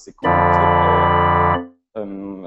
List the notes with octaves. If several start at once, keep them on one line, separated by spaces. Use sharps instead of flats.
F2 D3 F3 D5 B5